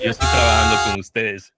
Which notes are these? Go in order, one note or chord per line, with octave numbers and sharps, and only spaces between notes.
D#2 F#4 G#4 F5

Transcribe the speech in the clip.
Yo estoy trabajando con ustedes.